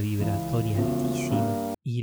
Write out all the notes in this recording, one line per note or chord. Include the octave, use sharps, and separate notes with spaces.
C#2 C#3 E3 G#3
E1 E2 C#3 F3
G2 G3 A#3